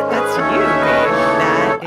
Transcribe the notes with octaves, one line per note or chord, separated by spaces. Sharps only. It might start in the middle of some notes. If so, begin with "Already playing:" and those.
Already playing: G#2 D#3 G#3 C#4
A4
G#4 B4
D#2 D#3 A3 C#4 A4 C#5
C#5 E5
B4 D#5
D#2 C#3 E3 A3 A4 C#5
C#5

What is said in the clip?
That's you, babe. That wow.